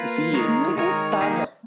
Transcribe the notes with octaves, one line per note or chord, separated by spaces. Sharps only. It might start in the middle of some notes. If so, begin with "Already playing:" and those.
Already playing: A#3 F4 B4
D#3 G#3 D#4 A#4 C#5
D#3 G#3 D#4 A#4 C#5
D#3 A#3 D#4 G#4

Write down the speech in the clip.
Sí, es, es muy como- gustado.